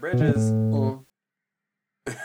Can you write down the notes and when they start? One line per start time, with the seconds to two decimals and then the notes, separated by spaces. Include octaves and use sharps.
0.13 B2
0.21 D#3
0.28 A#2
0.35 A2